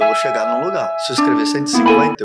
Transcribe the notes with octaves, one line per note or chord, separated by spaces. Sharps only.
E5 G#5 E6
D4
A#3 B3 E4
A4 G#5 B5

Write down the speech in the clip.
eu vou chegar num lugar. Se eu escrever 150,